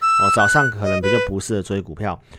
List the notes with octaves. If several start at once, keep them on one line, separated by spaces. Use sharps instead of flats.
E6
F#6
D#5
B4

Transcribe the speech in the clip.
哦。早上可能比较不适合追股票。